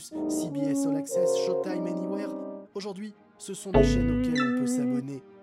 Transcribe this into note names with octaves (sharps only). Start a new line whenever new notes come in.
E2 A2 G3 D#4
C#4
C#3 F#4 A#4 C5
G3 C4 C#4 D#4
G#1 C#3 A3 B3
E6 A6 B6